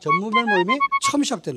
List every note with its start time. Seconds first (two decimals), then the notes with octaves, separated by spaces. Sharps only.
0.08 C#6
0.33 C6
0.46 G#5
0.56 A#5
0.68 C6
0.80 C#6
0.92 C#6
1.04 C#6